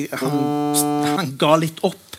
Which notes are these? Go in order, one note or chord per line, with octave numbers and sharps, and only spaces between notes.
C3
D3